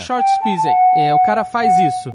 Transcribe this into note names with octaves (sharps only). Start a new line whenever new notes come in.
G5
A5
F#5
F#5